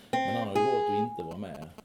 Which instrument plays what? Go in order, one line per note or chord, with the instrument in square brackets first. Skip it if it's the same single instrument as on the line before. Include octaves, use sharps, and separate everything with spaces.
[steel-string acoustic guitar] C4
G#4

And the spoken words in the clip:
Men han har ju valt att inte vara med.